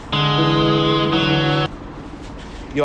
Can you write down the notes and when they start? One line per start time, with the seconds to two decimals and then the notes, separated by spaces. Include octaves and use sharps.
0.13 D3 G#3
0.38 E3
1.13 E3 F#3
1.22 D3
1.31 E3